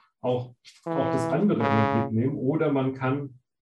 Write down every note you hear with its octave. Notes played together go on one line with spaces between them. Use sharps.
E3
C#3